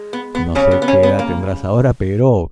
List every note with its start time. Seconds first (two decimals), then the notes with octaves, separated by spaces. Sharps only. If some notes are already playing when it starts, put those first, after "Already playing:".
Already playing: G#3
0.13 B3
0.35 B3
0.55 C#3 G3 C#4
0.71 B3
0.82 B3
0.88 C#4
1.03 B3
1.19 A#3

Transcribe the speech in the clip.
no sé qué edad tendrás ahora, pero